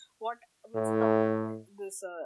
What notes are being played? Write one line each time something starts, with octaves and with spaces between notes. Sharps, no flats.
A2